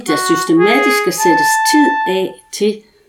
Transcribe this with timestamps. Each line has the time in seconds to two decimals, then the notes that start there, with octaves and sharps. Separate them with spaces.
0.08 F#4
0.59 G#4
1.20 A5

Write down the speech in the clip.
at der systematisk skal sættes tid af til